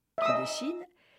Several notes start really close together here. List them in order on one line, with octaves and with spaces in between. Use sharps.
E5 D#6 E6 D#5